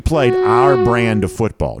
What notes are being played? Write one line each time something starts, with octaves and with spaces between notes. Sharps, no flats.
F#4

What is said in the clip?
played our brand of football.